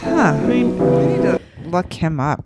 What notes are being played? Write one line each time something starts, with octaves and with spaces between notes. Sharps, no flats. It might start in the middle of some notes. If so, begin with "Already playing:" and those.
F3 A3 C4
F#3 B3 D#4
C#3 E3 G3 B3
F#3 B3 E4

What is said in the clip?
Huh. I mean, I need to look him up.